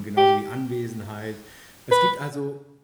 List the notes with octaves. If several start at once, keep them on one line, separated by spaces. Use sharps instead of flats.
G4
B4